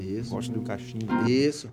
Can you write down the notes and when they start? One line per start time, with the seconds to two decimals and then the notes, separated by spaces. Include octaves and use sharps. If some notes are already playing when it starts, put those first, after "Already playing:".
0.20 B2 A#3
1.09 G3 A#3 C4 D#4 F4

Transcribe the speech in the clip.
Isso. Gosta de um cachimbo. Isso.